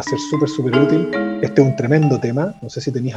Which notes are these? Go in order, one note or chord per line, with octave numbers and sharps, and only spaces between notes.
D4
D#4
B3 D#4 G#4 A4 E5
G#3 E4 C#5
E5
G5